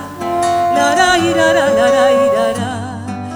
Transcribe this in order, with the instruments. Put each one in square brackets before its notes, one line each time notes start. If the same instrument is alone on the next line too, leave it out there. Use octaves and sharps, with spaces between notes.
[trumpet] F4
C#5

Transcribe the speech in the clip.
la la la la.